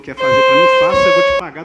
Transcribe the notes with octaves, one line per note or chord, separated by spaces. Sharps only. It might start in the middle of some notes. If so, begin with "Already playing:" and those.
C5
C#5